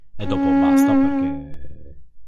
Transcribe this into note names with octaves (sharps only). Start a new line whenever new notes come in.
C#4